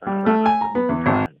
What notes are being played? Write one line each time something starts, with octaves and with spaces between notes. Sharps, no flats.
G3
A3
G#5
A#5
B3
E2
G#1